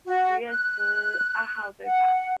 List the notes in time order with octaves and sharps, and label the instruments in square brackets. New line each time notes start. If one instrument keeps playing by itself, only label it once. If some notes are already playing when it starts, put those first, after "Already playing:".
[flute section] F#4
F#6
F#5